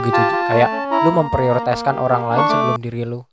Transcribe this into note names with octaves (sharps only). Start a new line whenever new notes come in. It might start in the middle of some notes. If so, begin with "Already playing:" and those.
Already playing: G4
F4 A5
F4
A3
C#4
E4 A#5
A#3
A#3
A#3
A#3
G4
A#3
D4
C#6
A3 D6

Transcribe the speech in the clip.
gitu. Kayak lu memprioritaskan orang lain sebelum diri lu.